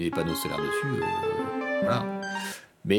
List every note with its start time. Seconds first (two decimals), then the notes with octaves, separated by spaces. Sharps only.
0.12 C#4
0.28 C6
0.58 G#4
0.82 G#4
1.02 A5
1.23 A4
1.39 C4
1.61 D5
1.82 G3
2.23 G6
2.35 A#5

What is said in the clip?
des panneaux solaires dessus, voilà. Mais